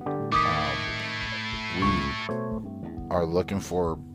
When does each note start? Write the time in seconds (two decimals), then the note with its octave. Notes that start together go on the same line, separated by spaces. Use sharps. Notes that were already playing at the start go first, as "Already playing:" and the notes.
0.06 D3 G4
0.32 D#3 A3 E4 D6 D#6 B6
1.82 C#2 C#6
2.29 A3 C5 C#5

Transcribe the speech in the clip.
um, we are looking for